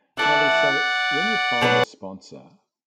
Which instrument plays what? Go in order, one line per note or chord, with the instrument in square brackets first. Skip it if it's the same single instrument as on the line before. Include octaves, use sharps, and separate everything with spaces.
[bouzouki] E3 A3 E4 [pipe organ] D5 F#5
[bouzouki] B2 F#3 D4 B4